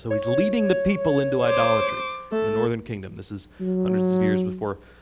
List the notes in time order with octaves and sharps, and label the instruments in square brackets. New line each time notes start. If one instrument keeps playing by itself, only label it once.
[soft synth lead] C#5
[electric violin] C5 D6
[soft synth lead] A3 [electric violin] A4
[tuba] F#3